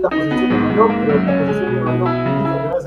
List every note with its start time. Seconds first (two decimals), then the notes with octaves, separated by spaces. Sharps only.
0.11 D#4
0.31 B3
0.50 G#2
0.70 G#2
0.90 A#3
1.09 F#2
1.28 C#4
1.48 G#3
1.67 B2
1.86 B2
2.06 E4
2.26 C#3
2.45 E4